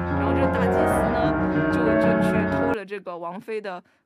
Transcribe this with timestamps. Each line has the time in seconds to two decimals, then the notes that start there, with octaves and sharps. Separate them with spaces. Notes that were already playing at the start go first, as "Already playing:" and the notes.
Already playing: F2
0.11 C#3
0.26 F3
0.42 F#1 C5
0.55 A#4
0.58 F#2
0.67 F#4
0.74 F#1 D#4
0.91 C2
1.06 C2
1.23 D#3
1.39 F#2
1.55 D#3
1.71 F#2
1.86 A3 C#5
2.04 F#2
2.20 F#2
2.35 F#2
2.51 C#3